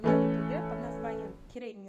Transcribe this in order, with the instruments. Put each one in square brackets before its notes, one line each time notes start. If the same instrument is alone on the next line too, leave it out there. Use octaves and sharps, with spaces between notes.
[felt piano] E3 A3 C#4